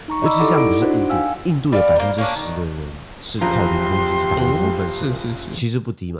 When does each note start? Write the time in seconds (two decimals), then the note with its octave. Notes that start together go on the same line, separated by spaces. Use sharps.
0.08 D#4 A#5 C#6
0.22 D5 D#5 A#5 B5 D6 E6
0.40 D#4 E4 G4 A4 F#5 D6
0.57 E4 D5 D7
0.82 D4 D#4 F#4 C5 F#5
1.10 F5 G5 G#5 E6 F6
1.72 G3 D5 F5
1.96 A#3 C5
2.18 A#3 C#4 D4
2.36 D#3
3.41 F#1 F3 G4 A#5 C6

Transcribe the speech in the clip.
尤其是像比如说印度，印度有百分之十的人是靠零工经济打零工赚钱的，是是是，其实不低嘛。